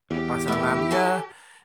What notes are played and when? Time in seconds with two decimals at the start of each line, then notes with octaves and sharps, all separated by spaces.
0.11 E2 G4
0.48 A#2 A3 E4
0.91 A4 G#5 A5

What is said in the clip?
pasangannya